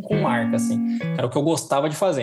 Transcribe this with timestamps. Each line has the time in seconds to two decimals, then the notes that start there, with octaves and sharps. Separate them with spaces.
0.12 D#3 G3 E4 F#4 C5
0.27 A#3 C#4
1.01 E3 B4 C#5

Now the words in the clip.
com marca, assim. Era o que eu gostava de fazer.